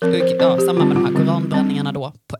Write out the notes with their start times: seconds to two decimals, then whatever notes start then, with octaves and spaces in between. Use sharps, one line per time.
0.02 F3 C4 A#4
0.20 C5
0.40 F3 C4 C5
0.58 G4
0.77 D3 G3 C4 F4
0.96 F4
1.15 D3 G3 C4
1.53 G3 C4